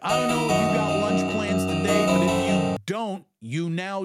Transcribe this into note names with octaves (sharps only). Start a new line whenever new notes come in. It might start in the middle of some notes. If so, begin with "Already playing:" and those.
D#3 D#4 F#4
D#3 E4 G4
F#2 D#4 F#4
F#2
D#3
F#2
F#2
F#2
D#3
F#2 D#4 F#4
F#2 C4 E4
F#2 A3 C4
D#3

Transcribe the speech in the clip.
I don't know if you got lunch plans today, but if you don't, you now